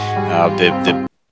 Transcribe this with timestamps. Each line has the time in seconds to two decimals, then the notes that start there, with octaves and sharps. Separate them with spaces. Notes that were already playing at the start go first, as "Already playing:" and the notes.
Already playing: G#2 F#4 G#4
0.16 G3
0.43 G3 F4 G4
0.71 C4